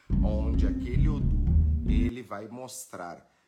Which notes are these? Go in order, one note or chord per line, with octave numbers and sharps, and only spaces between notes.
C2 C#4
C4
C3 G#3
D1
D#2
F2 B3